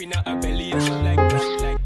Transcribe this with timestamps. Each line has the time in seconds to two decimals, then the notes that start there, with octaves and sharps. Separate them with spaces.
0.26 F2
0.72 D3
1.18 C4 G#4